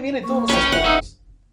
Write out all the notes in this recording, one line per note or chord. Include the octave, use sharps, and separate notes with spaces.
A#3 C#6
C#4 B4 C#5 G5
E5 F#5
D#4 E6